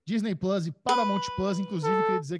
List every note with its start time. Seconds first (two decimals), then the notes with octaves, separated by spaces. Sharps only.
0.89 B4
1.84 A4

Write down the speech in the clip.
Disney Plus e Paramount Plus. Inclusive, eu queria dizer